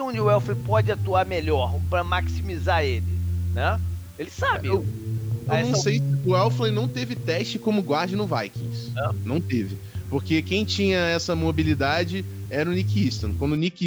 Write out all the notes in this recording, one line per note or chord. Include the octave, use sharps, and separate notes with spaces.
A#2
B2
A#2
G#2
G2
F#2
F2
E2
F2
F#2
G2
A2
A#2
C3
C#3
C#3
B2
A#2
A#2
G2
F#2
F2
F2
G2
G2
G#2
E2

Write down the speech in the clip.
onde o Elfer pode atuar melhor para maximizar ele, né? Ele sabe. Eu, eu não sei se o Elflin não teve teste como guarda no Vikings. É. Não teve. Porque quem tinha essa mobilidade era o Nick Easton. Quando o Nick